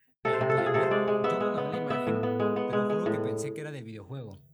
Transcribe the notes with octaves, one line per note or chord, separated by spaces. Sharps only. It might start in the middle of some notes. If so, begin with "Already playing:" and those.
C3 A4
C5
C3
A4
C3 F4
G#4
C3 A4
C5
G#3 D5
G#3
B3 E5
G#3
B3
B3
B3 E5
A2
B3
G#3
B3
G#3
G#3
A2